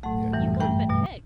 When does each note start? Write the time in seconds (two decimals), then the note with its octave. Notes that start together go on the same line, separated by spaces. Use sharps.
0.03 A2 F#3 A3 F#5
0.32 F#2 E3 G3
0.60 G2 E3 A3 G5
0.89 B2 G3